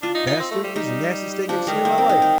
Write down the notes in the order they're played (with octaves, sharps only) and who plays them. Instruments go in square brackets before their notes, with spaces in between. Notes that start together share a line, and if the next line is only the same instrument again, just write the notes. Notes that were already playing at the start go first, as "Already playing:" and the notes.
[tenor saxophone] D4 [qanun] F4
[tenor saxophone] D#4
D#4
C4
A3
G3
[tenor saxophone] G3 [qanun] D#4
[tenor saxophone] F3 [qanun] D4
[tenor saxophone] D#3 [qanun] G3
[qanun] A#3
C4
D#4
D#4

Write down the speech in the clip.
Bastard. This is the nastiest steak I've ever seen in my life.